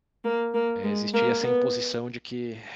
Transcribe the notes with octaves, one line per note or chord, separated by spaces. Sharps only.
A#3
A#3
G#3
A#3
B3